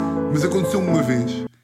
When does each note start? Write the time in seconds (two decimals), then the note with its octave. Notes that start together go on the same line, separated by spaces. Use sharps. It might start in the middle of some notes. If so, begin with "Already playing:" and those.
Already playing: F#2 E3 A3 A4
0.17 B4
0.41 C5
0.63 C5
0.87 B2 A3 E5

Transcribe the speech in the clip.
Mas aconteceu-me uma vez,